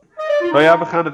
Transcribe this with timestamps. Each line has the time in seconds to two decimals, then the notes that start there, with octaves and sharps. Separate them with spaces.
0.18 D#5
0.29 D5
0.40 F4
0.51 D#4